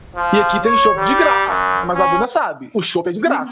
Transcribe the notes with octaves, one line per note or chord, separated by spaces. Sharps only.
F3
C#5
G3
F#2
C#4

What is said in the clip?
E aqui tem chopp de graça, mas a Bruna sabe, o chopp é de graça,